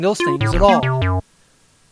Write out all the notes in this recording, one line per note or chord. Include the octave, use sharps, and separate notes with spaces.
F4
A2
D1
A#3
C3
F#2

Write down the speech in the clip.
those things at all.